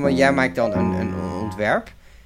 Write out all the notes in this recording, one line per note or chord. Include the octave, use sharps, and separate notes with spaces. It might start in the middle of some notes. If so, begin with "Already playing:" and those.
F2
D#5
F#2